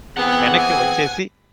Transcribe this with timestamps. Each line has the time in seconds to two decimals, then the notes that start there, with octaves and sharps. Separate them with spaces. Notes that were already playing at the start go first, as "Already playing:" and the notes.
0.17 E3 B3 C4 G#4 F#5
0.58 G#5